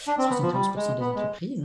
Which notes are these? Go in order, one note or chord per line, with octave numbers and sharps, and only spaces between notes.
D4
C4
B3
F3
G3
G#3
B3
G#3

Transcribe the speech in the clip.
71% des entreprises.